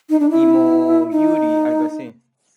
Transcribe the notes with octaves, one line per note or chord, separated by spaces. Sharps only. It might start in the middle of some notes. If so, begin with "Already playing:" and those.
D#4
D4
E4
D#4